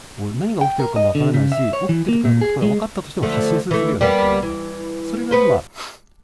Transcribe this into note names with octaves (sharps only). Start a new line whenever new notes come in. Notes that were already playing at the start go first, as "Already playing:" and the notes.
G5
A#4
D#5
D3
C#3
E5
C#5
E3
A#3
A#2
G#4
G#3
D3 F3 A3
E3 A3
G3 A#3 B3
E3
B3 B4 C5